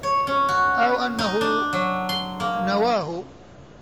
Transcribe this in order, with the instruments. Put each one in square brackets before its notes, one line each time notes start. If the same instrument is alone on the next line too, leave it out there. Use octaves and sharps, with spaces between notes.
[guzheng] C#5
C#4
F#4
D#4
D4
F#3
C6
A#3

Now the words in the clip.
أو أنه نواه